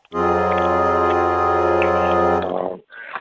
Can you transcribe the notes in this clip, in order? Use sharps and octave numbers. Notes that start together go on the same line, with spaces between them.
F2 F#3 C4 F4 G#4 D#5